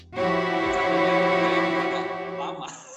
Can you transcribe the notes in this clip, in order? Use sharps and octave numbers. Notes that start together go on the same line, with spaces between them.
F3 E4 F#4 G4 C#5